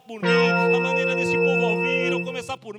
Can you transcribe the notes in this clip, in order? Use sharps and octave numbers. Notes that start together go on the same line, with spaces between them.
F3 A#4 E7